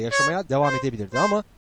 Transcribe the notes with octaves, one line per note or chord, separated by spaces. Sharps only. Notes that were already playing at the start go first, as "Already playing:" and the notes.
C#5
C5
C5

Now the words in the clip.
yaşamaya devam edebilirdi ama